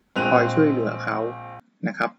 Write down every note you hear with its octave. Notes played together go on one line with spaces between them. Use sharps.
A#1 G#3 C4 F#6 D#7 F7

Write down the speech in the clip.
คอยช่วยเหลือเขานะครับ